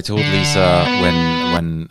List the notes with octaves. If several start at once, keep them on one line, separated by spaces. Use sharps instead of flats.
D3
B3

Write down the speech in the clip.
told Lisa when when